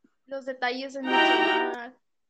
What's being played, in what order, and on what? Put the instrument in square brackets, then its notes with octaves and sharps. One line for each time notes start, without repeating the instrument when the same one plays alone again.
[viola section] D#4 E4 F#4 G4 G5 A#5